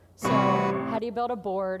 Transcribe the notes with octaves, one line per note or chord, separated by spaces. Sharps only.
A1 C3 G3 F#4 B4 F#5 C#6